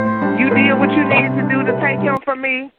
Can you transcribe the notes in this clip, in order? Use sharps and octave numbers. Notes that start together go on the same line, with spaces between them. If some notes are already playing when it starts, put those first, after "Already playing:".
Already playing: A2 C5
G3 D4
A2 B4
G3 D4
C3
G3 D4
C3 B4
G3 D4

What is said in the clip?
You did what you needed to do to take him from me.